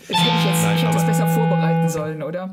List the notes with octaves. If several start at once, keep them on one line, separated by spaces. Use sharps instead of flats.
E3 A5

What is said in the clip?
Das hätte ich jetzt Nein, ich hätte aber, es besser vorbereiten sollen, oder?